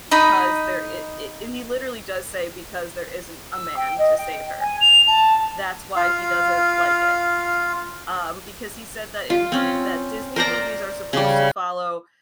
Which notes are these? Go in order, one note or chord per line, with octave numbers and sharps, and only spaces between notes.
D#4 D#5 B5
E6
G5
D#5
G5
G#5
F7
A5
F4 F5
F4
C4 C#4
A#4 C5 D5 A#5
C#3 G3